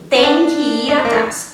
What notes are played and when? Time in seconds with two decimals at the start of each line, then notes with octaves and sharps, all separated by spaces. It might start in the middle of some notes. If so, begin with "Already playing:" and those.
0.18 C#4
0.23 D4
0.89 D4
0.98 C4
1.05 A#3
1.13 A3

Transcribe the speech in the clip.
Tem que ir atrás.